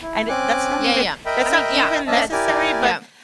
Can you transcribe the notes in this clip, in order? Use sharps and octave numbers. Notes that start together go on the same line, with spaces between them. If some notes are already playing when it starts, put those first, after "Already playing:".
E4
C4 C#4 G#5 D6 F#6
A#4 D#5 E5 G5 B5
C#4 D4 D#5 E5 A5
E4 G4 A#4 D5 G#5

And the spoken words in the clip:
And that's not Mm. Yeah, even yeah. that's I not mean, even that's- necessary. But